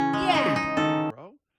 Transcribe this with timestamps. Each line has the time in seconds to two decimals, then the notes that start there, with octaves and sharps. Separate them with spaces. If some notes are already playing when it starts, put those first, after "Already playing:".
Already playing: C#3 E3 C#4
0.13 G#3
0.34 D#4
0.56 D#4
0.77 D#3 A4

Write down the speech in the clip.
Proud Yeah. of, proud of you, bro.